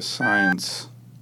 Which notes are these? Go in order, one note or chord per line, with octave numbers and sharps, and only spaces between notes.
G5